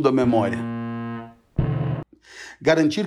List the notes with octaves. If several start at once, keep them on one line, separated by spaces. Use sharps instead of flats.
A#2
D#1 B2 D3 E3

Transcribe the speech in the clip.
da memória garantir